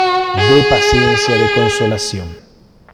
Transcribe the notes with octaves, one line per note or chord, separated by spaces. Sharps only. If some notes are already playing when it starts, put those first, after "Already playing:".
Already playing: F#4
G#4
G#4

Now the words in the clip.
de paciencia, de consolación.